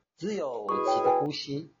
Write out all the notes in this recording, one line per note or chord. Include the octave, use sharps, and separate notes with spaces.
B2 E4 G#4 C#6
C#5 G5
B4 G5 G#5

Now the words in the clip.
只有几个呼吸。